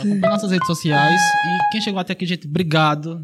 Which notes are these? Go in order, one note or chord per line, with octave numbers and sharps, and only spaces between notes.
E5 D#6
C6 F#6
G#5
G#5